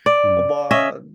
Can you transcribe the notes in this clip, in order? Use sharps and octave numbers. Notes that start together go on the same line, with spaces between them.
D5
C#4 D#5 E5